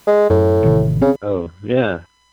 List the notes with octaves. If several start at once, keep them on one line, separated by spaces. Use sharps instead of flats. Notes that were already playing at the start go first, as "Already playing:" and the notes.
G#3
F#2 A2
A1 C3 D#3
C#3 C4